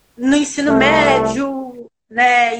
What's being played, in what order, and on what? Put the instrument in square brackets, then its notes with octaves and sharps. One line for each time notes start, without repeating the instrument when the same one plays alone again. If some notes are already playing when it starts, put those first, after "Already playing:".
[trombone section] C2 A3